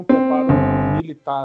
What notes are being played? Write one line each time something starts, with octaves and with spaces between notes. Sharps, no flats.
C4
G1